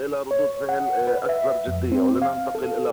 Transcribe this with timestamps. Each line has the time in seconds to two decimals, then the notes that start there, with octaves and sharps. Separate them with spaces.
0.31 C#5
0.69 F#5
1.07 B4
1.29 E5
1.67 F2
1.92 C4
2.22 F5
2.55 A4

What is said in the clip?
إلى ردود فعل آه، أكثر جدية ولننتقل إلى